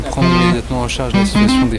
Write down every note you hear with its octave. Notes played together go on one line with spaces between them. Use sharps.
F3
G3
G#3
C4